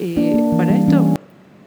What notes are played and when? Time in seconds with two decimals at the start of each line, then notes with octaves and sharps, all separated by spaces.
0.16 A#3 D4
0.34 A#3
0.52 E3
0.70 G3
0.88 E3 C#4